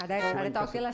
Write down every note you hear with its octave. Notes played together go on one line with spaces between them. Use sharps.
F#3 A#4